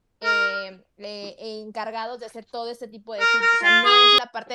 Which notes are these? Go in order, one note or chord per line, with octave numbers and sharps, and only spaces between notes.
A#4
A#4
A#4
F4
G#4